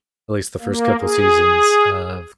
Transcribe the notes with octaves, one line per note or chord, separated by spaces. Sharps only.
A#3
G#4